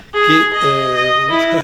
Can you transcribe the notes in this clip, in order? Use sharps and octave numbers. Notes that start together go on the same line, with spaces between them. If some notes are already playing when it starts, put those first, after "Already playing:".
G#4
D#5
D#5
E4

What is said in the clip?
che eh,